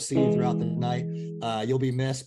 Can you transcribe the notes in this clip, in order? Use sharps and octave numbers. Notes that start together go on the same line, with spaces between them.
E3 G#3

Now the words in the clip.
see you throughout the night. Uh, you'll be missed,